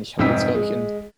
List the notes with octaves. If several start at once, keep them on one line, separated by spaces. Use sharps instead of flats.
F1 G#2 C4 E6 B6
G#3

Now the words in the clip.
Ich habe jetzt, glaube ich, in,